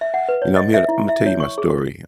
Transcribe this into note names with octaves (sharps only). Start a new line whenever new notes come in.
E5
F#5
B4
C#5
D#5
E5
E4
E5
C#5
C#6
G#4